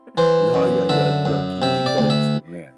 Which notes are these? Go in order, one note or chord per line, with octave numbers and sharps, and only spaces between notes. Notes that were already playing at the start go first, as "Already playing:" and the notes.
E3 C5
F#2
D3 E5
F#2
C3 E5
D5
D2
E5